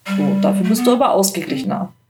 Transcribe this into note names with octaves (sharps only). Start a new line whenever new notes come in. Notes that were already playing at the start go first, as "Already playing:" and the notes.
G3
A3
B3
C4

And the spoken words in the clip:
So, dafür bist du aber ausgeglichener.